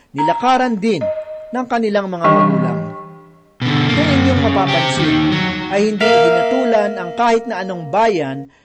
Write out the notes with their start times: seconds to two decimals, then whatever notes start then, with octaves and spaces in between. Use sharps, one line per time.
0.18 A#5
1.01 D#5
2.24 E3 G3 D4 G4 D#5 G5
3.62 B2 D3
3.89 F#2 A#3
4.36 C#3
4.69 C4 G4
4.97 D#2 D#3
5.32 F#3
6.01 A#3 E5 F5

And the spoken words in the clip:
nilakaran din ng kanilang mga magulang. Kung inyong mapapansin, ay hindi hinatulan ang kahit na anong bayan